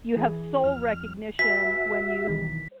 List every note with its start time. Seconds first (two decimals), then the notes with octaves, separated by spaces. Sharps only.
0.16 E3 G#4
0.64 F2 F6
1.39 F#4 B4 E5 G#5 B6
2.27 B1 D#3 E3